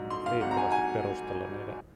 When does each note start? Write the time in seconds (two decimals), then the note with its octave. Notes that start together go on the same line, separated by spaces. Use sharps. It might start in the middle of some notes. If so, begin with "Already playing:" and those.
Already playing: A#1 G#2 F#3
0.10 C6
0.26 F5
0.41 G#1 G#2 F#3 F#5
0.51 A#5
0.57 G#5
0.72 G#5